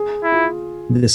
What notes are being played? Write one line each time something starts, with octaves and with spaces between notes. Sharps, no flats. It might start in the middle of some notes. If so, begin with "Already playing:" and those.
Already playing: G#4
E4
F4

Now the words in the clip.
this